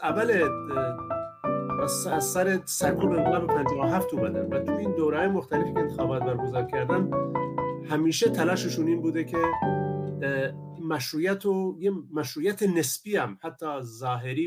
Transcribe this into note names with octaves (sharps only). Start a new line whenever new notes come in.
A2 E3 B3 E5 E6
D5 D6
D6
E5 E6
D6
E5 E6
C#3 G3 B3 D5 D6
D6
C#5 C#6
G4 G5
C#5
E2 B2 F#3 A3 C#5
D4 D5
E5
F#4 F#5
A4 A5
B4 B5
E4 E5
B4
F#2 E3 A3 C#5
C#5
C#5
D4 D5
B4
G4 G5
E2 C#3 F#3 A3 A4 A5
A4 A5
E4 E5
F#4 F#5
G4 G5
F#4 F#5
A4 A5
C#3 E3 G3 B3 B4 B5
C#5 C#6
B4 B5
B4 B5
B2 A3 C#4
C#6
B5
A5
G2 D3 F#3 G4 G5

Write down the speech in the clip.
اول از سر سرکوب انقلاب 57 اومدن و تو این دوره مختلفی که انتخابات برگزار کردن همیشه تلاششون این بوده که مشروعیت و یه مشروعیت نسبی هم حتی ظاهری